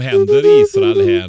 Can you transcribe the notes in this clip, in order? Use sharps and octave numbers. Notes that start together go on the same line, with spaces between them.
G4
G#4
G#4
G4
F4
G4
F4